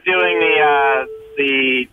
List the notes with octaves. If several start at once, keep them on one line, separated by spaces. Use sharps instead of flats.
A4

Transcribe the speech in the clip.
doing the uh, the